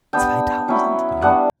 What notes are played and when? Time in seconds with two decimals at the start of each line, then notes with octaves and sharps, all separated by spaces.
0.13 G3 B3 D4 G5
0.68 F#3 C#4 E4
1.22 G3 B3 D4 F#5